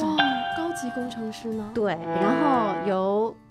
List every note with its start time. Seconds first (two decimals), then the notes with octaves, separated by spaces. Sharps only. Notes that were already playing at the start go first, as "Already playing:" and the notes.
0.19 F5 G5 G6
2.06 E3